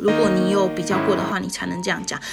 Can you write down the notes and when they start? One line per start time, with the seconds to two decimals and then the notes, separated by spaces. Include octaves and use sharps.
0.08 D#3 A#3 D#4 D#5
0.91 G#2 D#3 G#3 C#4 E4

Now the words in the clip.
如果你有比较过的话，你才能这样讲。